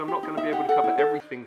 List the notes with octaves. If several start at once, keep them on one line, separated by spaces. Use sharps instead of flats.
G4
D#4
D#4 E5
G4 F#5
A4 F#5
E4
A4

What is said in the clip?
I'm not going to be able to cover everything